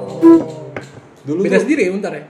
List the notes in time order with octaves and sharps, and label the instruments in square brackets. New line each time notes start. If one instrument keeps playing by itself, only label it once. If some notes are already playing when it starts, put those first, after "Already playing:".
[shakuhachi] E4